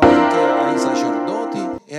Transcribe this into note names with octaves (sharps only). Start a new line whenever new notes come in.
C4 D4 E4 F4 A#4